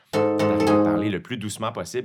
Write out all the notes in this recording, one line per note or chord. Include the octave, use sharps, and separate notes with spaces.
G#2 A4
G#2 A4
A4
G#2 G#4